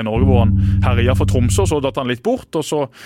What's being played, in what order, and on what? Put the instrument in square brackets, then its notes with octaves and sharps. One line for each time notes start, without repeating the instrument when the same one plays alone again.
[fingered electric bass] D#1 G2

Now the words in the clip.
i Norge, hvor han herja for Tromsø, så datt han litt bort, og så